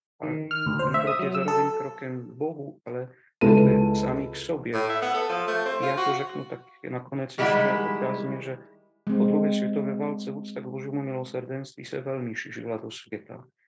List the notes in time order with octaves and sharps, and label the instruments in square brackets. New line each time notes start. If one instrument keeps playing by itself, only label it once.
[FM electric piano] D#3
F6
D2
C5
E5
D#6
F#3
E6
A4
[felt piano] C#2 E4 A4 B4 D#7
[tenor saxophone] A2
E5
B3
A4
F3
A3
C4
F4
F#4
[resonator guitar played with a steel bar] D#3 G3 G#3 E4 G4 F#5
[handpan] G#3 C4